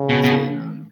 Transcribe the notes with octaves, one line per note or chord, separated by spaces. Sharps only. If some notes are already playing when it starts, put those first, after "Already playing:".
Already playing: C#3
B2
B2